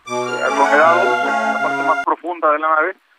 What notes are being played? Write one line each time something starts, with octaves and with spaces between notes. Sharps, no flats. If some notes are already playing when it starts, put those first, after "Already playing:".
B2 D6
F6
A3 C#4 D6
F#5
B2 F5
A3 C#4
C#3